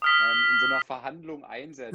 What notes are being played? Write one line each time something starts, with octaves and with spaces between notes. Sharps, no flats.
D#6 F6 B6